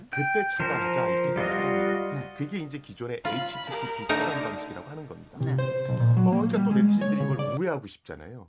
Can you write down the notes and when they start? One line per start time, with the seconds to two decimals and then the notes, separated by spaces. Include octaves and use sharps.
0.13 G5
0.60 F3 A#4 C5
1.36 G3 F4 F#4 D#5
3.25 F4 B5
3.70 A#4
4.09 D3 A3 D#4 A#4
5.41 C3
5.59 C5
5.89 B1
6.00 A#2
6.17 F#3
6.32 A#3
6.57 G3
6.71 G#3
7.01 C#5
7.20 C#3
7.39 D5